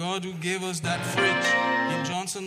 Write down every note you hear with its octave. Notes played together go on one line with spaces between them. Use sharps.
B1 F3
A#2 C4 F4 D5
A#5